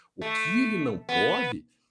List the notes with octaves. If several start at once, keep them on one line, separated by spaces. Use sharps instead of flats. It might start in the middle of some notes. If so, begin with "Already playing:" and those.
A3
B3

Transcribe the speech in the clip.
O que ele não pode